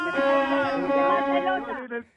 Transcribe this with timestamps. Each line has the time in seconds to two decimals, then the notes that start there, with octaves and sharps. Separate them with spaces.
0.14 C#4
0.86 C#4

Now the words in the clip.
me, ahí ya me puse más celosa.